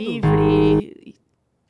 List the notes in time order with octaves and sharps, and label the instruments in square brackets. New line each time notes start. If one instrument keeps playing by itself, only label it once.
[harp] G#1